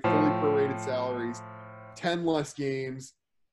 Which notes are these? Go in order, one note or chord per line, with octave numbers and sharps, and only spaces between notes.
A2 F3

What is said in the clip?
fully prorated salaries, 10 less games.